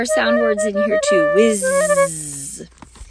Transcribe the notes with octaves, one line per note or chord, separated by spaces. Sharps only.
D#5
D5
D#5
D5
D#5
D5
D#5
C#5
D5
C5
C#5
D#5
D5
C#5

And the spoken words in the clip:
are sound words in here too whiz